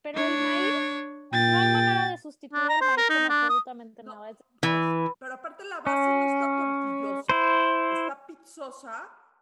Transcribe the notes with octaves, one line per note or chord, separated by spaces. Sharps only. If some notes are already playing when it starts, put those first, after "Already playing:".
D4 C#5
A#2 G5 A6
D4
A#5
C5
A#4
D#4
D4
D#6
E3
C#4
E4 C5